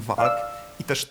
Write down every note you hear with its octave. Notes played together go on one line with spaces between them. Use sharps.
D5 F5 E6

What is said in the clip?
walk i też